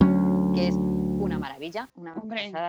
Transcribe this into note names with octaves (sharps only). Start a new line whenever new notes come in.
D2 F#3 C#4